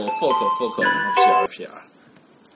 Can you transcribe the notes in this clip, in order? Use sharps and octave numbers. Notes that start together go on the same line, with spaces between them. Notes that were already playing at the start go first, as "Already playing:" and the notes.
A5
C6
B5 F#6 G#6 A6
G4 B4 F#5 C6 E7